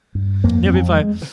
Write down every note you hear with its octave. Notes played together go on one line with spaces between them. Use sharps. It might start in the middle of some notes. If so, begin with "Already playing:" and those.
G2
F2 A#3
C4
F2
G#3
G#3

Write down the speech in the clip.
Ja, auf jeden Fall.